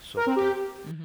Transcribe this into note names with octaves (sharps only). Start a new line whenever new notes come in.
A#4
C4
G4